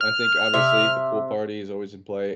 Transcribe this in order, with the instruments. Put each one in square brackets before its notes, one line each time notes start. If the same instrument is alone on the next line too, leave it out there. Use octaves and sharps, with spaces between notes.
[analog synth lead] F6
[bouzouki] C3 E5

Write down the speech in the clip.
I think obviously the pool party is always in play.